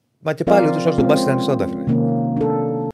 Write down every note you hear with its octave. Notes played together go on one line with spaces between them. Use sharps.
F3 C4 F4 A#4 D5 F5
G#3 C4 C#4 F4
C3 D#3 A#3 C#4
D4 A4